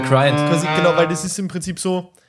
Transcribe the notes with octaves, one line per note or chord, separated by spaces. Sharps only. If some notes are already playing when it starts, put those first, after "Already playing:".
Already playing: C3
D3
D#3